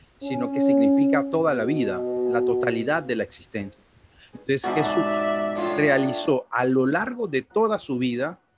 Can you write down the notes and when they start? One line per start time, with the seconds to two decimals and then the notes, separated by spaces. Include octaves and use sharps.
0.23 C#4
1.45 B2
4.64 G#2 B2 F#4 D5 E5
5.55 A2 D4 F4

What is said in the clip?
sino que significa toda la vida la totalidad de la existencia. Entonces Jesús realizó a lo largo de toda su vida